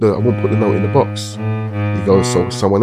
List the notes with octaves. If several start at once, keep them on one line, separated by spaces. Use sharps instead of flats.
G#2
A2
G#2
B2